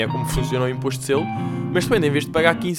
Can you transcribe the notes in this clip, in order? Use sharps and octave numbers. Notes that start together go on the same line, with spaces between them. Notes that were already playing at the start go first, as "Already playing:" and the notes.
B2 D#3 A#5
D#3 C4 F#4 G#4 D#5
C3
A2 G5
A#2 C#3 E3 F3 C4
F#2 A#2 F#3 A3 A#3 D4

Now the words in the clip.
é como funciona o imposto de selo. Mas depois, em vez de pagar 15